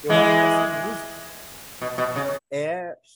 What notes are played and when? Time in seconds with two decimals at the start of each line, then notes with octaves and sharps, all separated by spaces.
0.09 E3 G#3
1.82 B2
1.98 B2
2.16 C#3